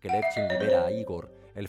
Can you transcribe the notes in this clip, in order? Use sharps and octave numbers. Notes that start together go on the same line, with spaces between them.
F#5
E5
D#5
F#3 C4 C#5
C5
C#5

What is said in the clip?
que Levchin libera a Igor, el